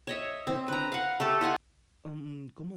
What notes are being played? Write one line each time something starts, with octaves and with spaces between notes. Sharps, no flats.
C#5 D#5 E5
C4
B4 A#5
F5 F#5
A3 G4 A4
F4 D#5 F#5 G#5